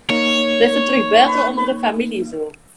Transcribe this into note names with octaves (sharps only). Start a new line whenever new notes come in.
A#3 D#4 C#5